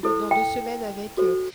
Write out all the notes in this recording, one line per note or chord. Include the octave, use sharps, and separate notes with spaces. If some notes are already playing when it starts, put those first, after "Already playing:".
E4 A4 C5
G5
F#4 A4 C5